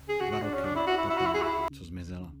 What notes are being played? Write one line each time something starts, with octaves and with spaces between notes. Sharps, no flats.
G#4
F#4
F#4
D4
C#4
D4
E4
F#4
E4
E4
F#4
E4
G#4
E4